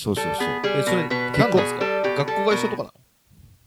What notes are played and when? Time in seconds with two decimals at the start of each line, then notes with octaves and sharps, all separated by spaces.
0.16 G3 A4
0.40 B3 G#4
0.63 G3 G#4
0.87 B2 A#4
1.10 B2 B4
1.34 G3 B4
1.57 B2 G#4
1.81 G3 A4
2.04 B2 G4
2.28 G3 A4
2.51 B2 A#4